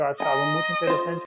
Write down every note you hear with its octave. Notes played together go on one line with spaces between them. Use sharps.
D#5 G#5 A#5
F4 C5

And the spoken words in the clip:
eu achava muito interessante,